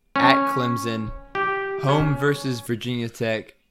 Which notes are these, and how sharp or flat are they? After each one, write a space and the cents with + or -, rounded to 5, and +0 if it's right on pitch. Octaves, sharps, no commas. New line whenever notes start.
C#4 -10
G4 -5
C#4 +15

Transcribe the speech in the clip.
at Clemson, home versus Virginia Tech,